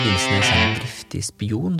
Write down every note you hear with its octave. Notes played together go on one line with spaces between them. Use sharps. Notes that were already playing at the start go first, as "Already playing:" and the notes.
Already playing: C3
B2
A2